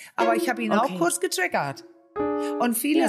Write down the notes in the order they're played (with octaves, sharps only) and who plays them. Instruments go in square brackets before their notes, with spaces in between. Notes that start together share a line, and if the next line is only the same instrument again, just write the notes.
[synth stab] E4 F4 C#5
[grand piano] D4 G#4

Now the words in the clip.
Aber ich habe ihn okay. auch kurz getriggert. Und viele ja.